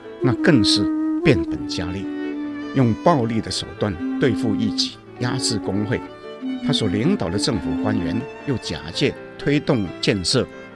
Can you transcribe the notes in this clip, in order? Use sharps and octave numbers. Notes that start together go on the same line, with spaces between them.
F4
E4
D#4
F4
E4
D#4
D4
C4
C#4
C4
B3
C4
C4
D4
C#4
C4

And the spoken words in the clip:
那更是变本加厉，用暴力的手段对付异己，压制工会。他所领导的政府官员又假借推动建设